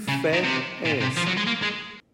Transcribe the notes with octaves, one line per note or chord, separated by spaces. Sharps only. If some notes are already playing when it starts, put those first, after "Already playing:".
C#3
D#3
C3
A#2
C3
F3
F#3
G#3
A#3
G#3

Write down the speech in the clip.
fé é essa?